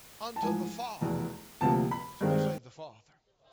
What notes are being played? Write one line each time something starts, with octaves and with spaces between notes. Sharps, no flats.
A5
A1 G#2 F3 G#5
F1 E2 B2
D2 C3 F3 A#3 A5
B5
G2 D#3 G#3 C4